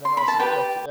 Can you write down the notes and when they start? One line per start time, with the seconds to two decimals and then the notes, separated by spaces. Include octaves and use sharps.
0.05 C6
0.17 B5
0.28 A5
0.40 G4 B4 D5 G5